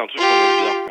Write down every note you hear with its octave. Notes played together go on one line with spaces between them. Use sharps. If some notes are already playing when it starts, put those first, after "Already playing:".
F4 G4